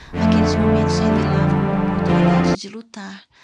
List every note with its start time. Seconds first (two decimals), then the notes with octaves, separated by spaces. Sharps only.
0.13 F2 D3 A3
1.09 F2 D3 G3
2.05 E2 D3 F3 C4 F4